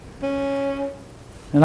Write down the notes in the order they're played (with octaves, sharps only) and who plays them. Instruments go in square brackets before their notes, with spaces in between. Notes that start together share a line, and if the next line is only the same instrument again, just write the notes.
[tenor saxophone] C#4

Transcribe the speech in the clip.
And